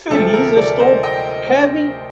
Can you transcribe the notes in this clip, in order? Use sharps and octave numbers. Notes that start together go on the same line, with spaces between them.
D2 C3 F3 A4
A#4
A#4 D5
C5 D#5
D#5 G5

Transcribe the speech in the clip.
feliz, eu estou Kevin